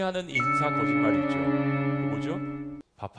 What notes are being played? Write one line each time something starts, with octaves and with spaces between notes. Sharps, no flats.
C#3 D4 E6 C#7